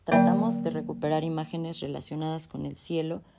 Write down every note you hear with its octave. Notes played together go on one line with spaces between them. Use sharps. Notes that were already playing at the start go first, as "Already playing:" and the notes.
D3 F#3 A#3 D5 G5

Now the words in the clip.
Tratamos de recuperar imágenes relacionadas con el cielo